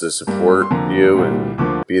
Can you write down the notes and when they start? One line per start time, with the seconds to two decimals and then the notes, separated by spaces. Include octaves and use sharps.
0.27 G2 G3 A#3
0.61 C6
0.71 F2 D3 A#3 A#5
1.14 C2 A#2 G3 A#3
1.58 D2 D3 F3 A#3 D6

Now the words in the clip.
to support you and be